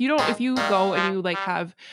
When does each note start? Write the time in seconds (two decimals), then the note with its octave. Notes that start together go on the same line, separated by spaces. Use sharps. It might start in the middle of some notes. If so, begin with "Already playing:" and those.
0.18 D#3 G#3 C4
0.57 D#3 G3 A#3
0.95 F3
1.34 G3